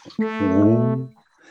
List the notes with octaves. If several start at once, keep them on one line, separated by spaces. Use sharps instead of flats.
A3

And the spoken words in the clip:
おお。